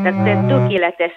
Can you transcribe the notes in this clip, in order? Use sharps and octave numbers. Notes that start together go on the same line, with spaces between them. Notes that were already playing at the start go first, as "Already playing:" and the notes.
Already playing: G3
A2
B2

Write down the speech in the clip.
Tehát te tökéletes